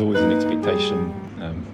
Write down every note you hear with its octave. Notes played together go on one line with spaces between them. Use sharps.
A#3 D#4 B4
G3 G#4